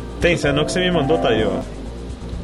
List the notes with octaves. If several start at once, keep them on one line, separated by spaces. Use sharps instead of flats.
G2
C5 E5
F3 A#3
C5 E5
C3 F5
G5
D5 F5
C5 E5
F3 A#3
E5